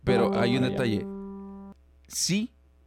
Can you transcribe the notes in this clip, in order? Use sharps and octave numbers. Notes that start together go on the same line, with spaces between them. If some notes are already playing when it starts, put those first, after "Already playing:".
G3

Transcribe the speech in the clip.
Pero hay un detalle. Sí,